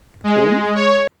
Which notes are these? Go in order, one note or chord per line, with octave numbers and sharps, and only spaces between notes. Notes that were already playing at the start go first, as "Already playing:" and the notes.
G#3
C#5